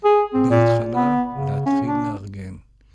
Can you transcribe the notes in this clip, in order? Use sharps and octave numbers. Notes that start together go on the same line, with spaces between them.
G#4
C4
A#2
B3
C#3
C#4
D4